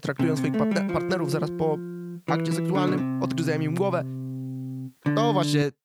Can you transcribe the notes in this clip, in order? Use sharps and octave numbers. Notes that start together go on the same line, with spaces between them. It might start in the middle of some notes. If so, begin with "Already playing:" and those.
C3
C3
A3
G3
F3
E3
E3
D3
B2
C3
D3